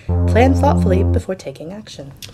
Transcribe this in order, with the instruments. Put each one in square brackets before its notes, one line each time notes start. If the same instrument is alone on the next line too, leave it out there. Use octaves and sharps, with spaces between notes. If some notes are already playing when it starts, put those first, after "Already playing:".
[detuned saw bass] F2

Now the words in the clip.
plan thoughtfully before taking action.